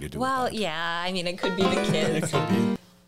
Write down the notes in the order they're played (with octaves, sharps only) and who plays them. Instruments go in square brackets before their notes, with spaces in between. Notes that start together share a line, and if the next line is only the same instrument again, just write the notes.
[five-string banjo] A#4
[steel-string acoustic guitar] G#3 E4 F#4 [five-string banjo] C4 F5
[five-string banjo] B4 D5
[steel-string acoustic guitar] D#3 [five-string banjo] D#4 F4 A4
[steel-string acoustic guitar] G3 A#3